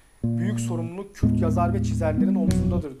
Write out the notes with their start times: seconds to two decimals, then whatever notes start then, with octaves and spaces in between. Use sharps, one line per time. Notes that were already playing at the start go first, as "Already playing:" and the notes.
0.24 A#2
1.23 D#2 A2 G#3 B3
2.18 G3 B3
2.47 G1 F2 B2 F#3